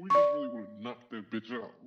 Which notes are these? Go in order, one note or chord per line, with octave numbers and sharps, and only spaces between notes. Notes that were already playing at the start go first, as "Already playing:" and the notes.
D5 C#6